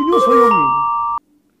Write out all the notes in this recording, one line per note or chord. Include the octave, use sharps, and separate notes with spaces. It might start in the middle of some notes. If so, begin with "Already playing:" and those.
Already playing: C6
A#4 D6
C5
A#4 D6
A#5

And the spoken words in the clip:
У него свое мнение.